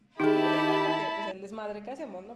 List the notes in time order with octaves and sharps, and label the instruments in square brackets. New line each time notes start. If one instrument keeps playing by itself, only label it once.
[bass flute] D#3 [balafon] D#4 G#4 [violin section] E4 A5 B5 [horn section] G4